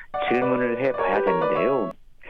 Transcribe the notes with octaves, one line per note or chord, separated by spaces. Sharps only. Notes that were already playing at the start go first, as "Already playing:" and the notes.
D5 F#5
D5 F#5
B4 D5
D5
A#4 C#5
G4 B4
A#4 C#5
B4 D5
C#5 E5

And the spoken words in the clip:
좀 질문을 해 봐야 되는데요.